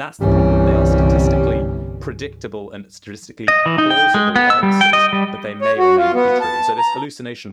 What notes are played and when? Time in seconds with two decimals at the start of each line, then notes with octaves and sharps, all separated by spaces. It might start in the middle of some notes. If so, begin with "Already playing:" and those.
0.20 G1 C2 E3 G3 C#4
3.48 D#5
3.66 E3
3.78 D#4
3.90 G5
4.14 G#3
4.36 B3
4.50 E6
4.63 G3
4.81 G5
4.93 D#5
5.13 G3
5.60 C#5
5.78 F#4
5.97 F4
6.14 B3
6.41 A5
6.79 A#5